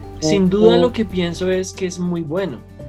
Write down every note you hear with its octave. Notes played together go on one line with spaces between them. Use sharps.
D#3
F3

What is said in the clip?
sin duda lo que pienso es que es muy bueno.